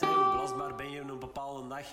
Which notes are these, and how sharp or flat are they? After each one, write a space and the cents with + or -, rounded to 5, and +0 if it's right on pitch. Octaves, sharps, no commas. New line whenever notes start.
G4 -20